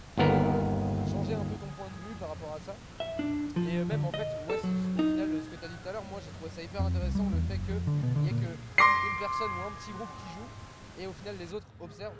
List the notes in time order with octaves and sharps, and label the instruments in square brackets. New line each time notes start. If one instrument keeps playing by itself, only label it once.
[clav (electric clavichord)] G1 D#2 B3 A#4
[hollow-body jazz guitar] E5
D4
F3
D3
D#5
A4
F#3
D#4
[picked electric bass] F2
C2
G3
E2
F#1
F2
D3
B2
D3
A#2
[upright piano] C6 D6 A#6 C7